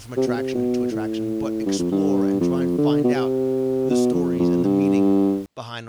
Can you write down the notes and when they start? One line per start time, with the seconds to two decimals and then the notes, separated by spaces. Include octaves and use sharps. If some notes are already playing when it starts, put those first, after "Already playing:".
0.17 C3
0.27 B2
0.37 C3
0.55 B2
0.91 A2
1.66 G2
1.79 F2
1.91 G2
2.40 F2
2.78 D3
3.04 B2
3.15 C3
3.90 B2
4.14 F2
4.39 F2
4.64 G2